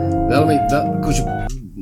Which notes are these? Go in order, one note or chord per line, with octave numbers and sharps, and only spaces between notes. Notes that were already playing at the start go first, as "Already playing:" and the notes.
Already playing: F#2 C#3 E3 C5 F5
G#2 F5
D#3 F#3 F5
F#5